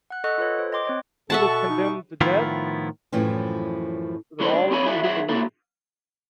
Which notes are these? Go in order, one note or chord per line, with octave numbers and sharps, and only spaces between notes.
F#5 F#6
A4 D#5 F#5 C#6 E6 F#6
F4 A4 B4 C#5
C5
D#5 G5 C6 D6
C4 C#5 D#5
B2 A4 E5 F#5 A5 C#6
D#4
A2 D#3 F3 B3 E4 F4
F#2 A2 E3 F3 C4
E3 F#3 A3 A4 B4 C5
C#2 D4
C4 A4 C#5 G#5 B5
E4 F#4 A4 E5
B1 G#4 E5 F#5
A#3 E4 F#4 A4